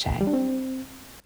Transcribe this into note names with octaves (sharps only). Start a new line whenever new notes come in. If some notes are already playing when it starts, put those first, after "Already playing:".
G3
D4
C4